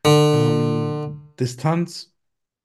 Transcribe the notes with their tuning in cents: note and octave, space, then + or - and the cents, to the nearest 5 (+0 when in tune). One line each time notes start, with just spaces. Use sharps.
D3 +30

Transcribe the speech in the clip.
ähm, Distanz